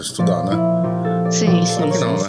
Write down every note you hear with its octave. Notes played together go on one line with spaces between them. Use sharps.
A#2 F3 D5
E4
A#2 F3 G4
A4
D5
A#2 F3 D5
A4
A#4
C#5
D5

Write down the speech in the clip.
estudar, né? sim, Só sim, que não, sim,